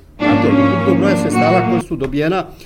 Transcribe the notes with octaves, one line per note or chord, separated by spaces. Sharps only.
G#2 F3 A#3 C#4 D4
C#4
D4
A#2 F#3 A#3 F#4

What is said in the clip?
Znate, od ukupnog broja sredstava koje su dobijena,